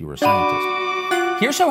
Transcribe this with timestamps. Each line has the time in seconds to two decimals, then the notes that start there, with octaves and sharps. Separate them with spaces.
0.22 D4 F#4 D5 F#5 B5 D6 D#7
1.11 F4 F#5 F#6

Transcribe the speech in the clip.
you were a scientist. Here's how